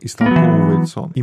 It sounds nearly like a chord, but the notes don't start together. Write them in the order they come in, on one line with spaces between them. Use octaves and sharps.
A#3 B3 F#3 E3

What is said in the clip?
истолковывает сон. И